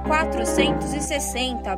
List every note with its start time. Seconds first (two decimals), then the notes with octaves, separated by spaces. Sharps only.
0.04 G#3 C#4
0.21 G#3 C#4
0.36 C#4 F4
0.46 D#4 G#4
0.57 F3 A#3
0.67 D#3 G#3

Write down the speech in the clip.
460,